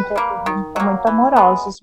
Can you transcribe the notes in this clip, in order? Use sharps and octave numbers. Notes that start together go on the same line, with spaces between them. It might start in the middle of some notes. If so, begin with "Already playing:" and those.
Already playing: B4
G3 A#3
D#3
F#3 A#3
E3
G#3 B3